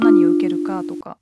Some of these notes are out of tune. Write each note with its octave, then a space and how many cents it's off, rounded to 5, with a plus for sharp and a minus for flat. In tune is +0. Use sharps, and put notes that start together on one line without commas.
D4 +35 F4 +0